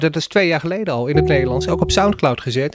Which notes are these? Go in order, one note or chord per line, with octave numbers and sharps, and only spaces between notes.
D#2 F#4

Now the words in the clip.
Dat is twee jaar geleden al in het Nederlands. Ook op Soundcloud gezet.